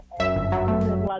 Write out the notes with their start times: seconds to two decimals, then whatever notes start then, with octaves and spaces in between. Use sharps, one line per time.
0.20 F#2 E5
0.35 G1
0.52 F#3
0.68 A3